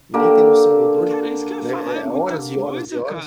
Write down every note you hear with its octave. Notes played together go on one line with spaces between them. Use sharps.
D3 A#3 G4